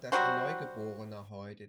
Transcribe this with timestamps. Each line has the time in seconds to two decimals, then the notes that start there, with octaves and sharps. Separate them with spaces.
0.12 F#3 G3 F#4 C5